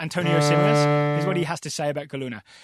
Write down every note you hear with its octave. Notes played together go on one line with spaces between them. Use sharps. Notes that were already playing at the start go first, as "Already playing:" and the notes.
D3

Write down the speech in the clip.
Antonio Simoes. Here's what he has to say about Coluna.